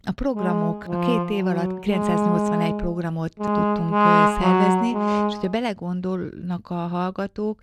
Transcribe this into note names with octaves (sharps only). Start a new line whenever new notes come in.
G#3
F3
F#3
G#3
G#3
G#3
F#3
G#3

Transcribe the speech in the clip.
A programok, a két év alatt 981 programot tudtunk szervezni, és hogyha belegondolnak a hallgatók,